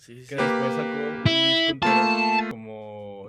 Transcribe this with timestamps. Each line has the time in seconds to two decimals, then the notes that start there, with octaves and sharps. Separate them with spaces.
0.38 A#3 G4 B4
1.26 E4
1.82 A3 A#3 F4 A5